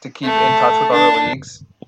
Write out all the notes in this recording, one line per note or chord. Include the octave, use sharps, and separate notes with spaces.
A3
D4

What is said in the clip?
to keep in touch with other leagues.